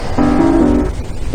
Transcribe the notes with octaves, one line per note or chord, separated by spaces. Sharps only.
A1 B3 D4
G#2 C#4 E4
E4
F#3 B3 D4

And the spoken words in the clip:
Está entendendo?